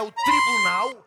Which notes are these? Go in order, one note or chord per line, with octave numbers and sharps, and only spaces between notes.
A#5
B5
C6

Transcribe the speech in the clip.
o tribunal